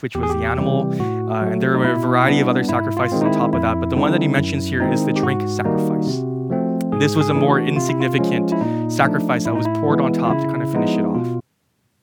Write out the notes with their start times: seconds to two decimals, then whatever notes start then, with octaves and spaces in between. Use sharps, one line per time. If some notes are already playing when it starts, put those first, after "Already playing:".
0.15 E2 G4
0.23 G#4
0.30 G4
0.57 C3 E3 G3
1.00 A2 F#4
1.42 F#3 A3
1.75 D#4
1.84 B2 E4
2.26 G3 B3 D4
2.69 G#2 E4
2.97 F4
3.12 D#3 G#3 C4
3.21 D#4
3.25 E4
3.53 F2 E4
3.96 D3 G3 C4 D#4
4.39 F#2
4.80 D#3 G#3 C4 D#4
5.16 G4
5.23 G#2 F#4
5.65 D#3 G3 A#3 D#4
6.07 C3
6.50 F3 A3 C4
6.92 G#2 G#4
7.21 G#4
7.34 E3 A3 D4
7.48 F#4
7.76 C3 F4
7.89 E4
8.00 F4
8.19 F3 G#3 C#4
8.52 E4
8.61 A#2 D#4
9.04 F3 A3 D4
9.46 A2 E4
9.55 D#4
9.65 E4
9.88 E3 G#3 B3
10.25 F4
10.30 C#3 E4
10.73 F3 G#3 B3 D#4
11.15 B2 F4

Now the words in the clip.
which was the animal, uh, and there were a variety of other sacrifices on top of that. But the one that he mentions here is the drink sacrifice. And this was a more insignificant sacrifice that was poured on top to kind of finish it off.